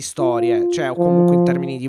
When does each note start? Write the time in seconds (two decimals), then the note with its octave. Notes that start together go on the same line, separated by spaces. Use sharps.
0.20 F4
0.98 F3